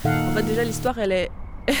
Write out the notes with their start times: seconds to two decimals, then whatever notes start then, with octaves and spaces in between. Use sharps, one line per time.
0.04 A#2 D#3 D#4 A4 F5 F#5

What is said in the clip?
En fait, déjà, l'histoire, elle est,